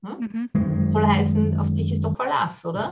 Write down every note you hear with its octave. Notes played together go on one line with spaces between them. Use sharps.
F#2 D#3 G#3